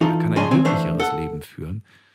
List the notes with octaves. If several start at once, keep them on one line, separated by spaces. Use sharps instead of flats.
E3 D#4 F4 A4
C#3 F3 D4 D#5 G#5 C6
B1 D#3 C4 G#5
D3 E3 A3 D4 C5
A4 F#5